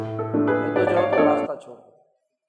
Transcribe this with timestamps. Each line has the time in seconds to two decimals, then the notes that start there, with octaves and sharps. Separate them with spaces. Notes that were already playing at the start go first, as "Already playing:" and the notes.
Already playing: A2
0.19 A4
0.34 F3 A3 D4
0.47 G#4 B4
0.75 G#2 B4 D5
0.87 D5
0.96 C#5 F5
1.13 D5
1.18 F3 A3 D4 A4 C#5
1.29 F5